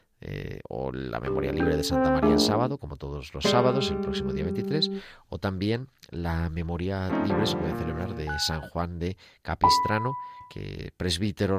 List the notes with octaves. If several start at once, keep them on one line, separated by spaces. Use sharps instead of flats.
G2 G4
C#4 A4
C4
A#1 A3 D4 G#4
G3 G#3
F3 A3 C4 C#4 D#4
D#2 D3 F3 G3
A#2
G#5 F#6
B5